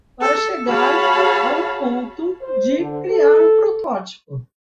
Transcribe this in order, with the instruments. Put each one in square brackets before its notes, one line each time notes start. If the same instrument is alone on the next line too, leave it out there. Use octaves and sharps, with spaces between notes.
[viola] A4
[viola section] F#4 G#4 C#5 F5 A5 B5
[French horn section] C5
D3
A4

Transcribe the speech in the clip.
para chegar ao ponto de criar um protótipo.